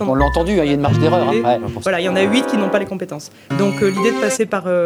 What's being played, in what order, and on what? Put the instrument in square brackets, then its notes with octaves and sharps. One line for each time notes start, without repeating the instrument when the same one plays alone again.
[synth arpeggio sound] B1 B5 A6
[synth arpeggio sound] A2 D#3 [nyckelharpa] A#3 F4
[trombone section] C4 C#4 D#4 F4 G4 B4
[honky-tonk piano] C#3 [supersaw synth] C#7
[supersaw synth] C4 C5 [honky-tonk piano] G4 C6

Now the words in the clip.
On l'a entendu, hein, il y a une marge d'erreur. Hein. Voilà, il y en a 8 qui n'ont pas les compétences. Donc euh, l'idée de passer par...